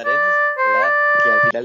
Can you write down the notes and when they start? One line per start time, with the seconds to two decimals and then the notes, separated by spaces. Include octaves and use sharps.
0.05 D5
0.57 C5
0.83 D5